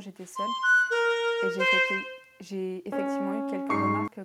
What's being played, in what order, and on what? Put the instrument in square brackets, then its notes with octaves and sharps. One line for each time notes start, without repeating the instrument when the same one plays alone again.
[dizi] C6
F#6
A#4
C5
[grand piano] C#4
G#2 C#6 C7